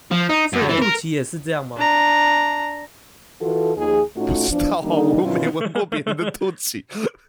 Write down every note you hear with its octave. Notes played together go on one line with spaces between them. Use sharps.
F3
D#4
F#2
E3
A#4
D4 A#5
E3 F4 F#4 A4
D#2 F3 G#4
A2 A3 C#4 D#4 F4 F#4
E2 F3 D4
D#3 G3 A#3 D4 D#4
G2 B2 D#3 C#4 E4 F4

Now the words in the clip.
所以肚脐也是这样吗？不知道啊，我又没闻过别人的肚脐。